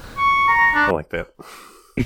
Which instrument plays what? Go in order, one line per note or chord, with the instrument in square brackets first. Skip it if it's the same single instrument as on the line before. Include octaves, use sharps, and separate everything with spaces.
[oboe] C#6
A#5
D4